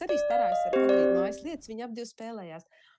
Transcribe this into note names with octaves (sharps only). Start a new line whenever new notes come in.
D5
F5
D#5
C4 G4 C5
D5